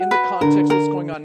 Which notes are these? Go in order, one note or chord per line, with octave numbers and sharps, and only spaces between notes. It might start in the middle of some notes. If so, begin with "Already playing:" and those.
Already playing: F#4
B4
D3 A#4
A#4